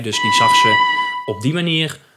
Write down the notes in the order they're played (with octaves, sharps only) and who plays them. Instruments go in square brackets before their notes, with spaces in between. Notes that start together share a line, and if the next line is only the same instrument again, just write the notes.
[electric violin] B5